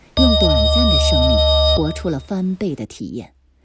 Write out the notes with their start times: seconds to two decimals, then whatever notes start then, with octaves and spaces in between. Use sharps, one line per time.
0.17 D2 D#5